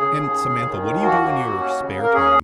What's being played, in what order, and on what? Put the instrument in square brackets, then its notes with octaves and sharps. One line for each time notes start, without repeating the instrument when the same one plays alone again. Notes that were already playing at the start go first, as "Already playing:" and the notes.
Already playing: [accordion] C#3 G#4
D#2
C#3
D#2
D#3
D#2
A#3 F#4
A#3
D#2
C#4
C#3
A#3
A#4
C#4 G#4